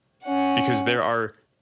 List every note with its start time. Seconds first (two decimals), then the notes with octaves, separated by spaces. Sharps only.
0.24 C#4 F#5